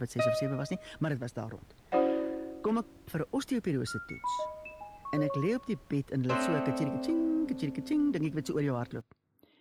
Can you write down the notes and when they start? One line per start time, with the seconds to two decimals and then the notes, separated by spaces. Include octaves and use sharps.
0.19 D#5
1.92 C#4 E4 F#4 C5 D5 F#5
3.87 F6
4.09 C#7
4.24 B5
4.39 D#5
4.65 E7
4.81 G#5
5.05 C#6
5.17 C#5
5.30 C#6
6.29 A3 C4 D4 C5 C#5 D#5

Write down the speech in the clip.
wat 6 of 7 was nie, maar dit was daar rond. Kom ek vir 'n osteoporose toets. En ek lê op die bed en hulle het so 'n kitjie ching, kitjie ching, dink ek wat so oor jou hart loop.